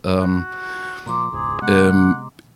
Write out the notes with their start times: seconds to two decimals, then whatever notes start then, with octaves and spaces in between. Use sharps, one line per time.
0.21 F#4
1.06 A#2 F3 A#5 C6 D6
1.32 E1 C#2 G#2 G#4
1.62 C3 G#3 B3 F#5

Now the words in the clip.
Ähm, ähm,